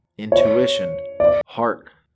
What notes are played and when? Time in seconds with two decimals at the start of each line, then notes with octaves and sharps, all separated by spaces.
0.32 C#5
1.20 D5